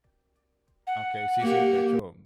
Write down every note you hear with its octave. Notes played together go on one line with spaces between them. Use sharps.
F#5
A#3 G4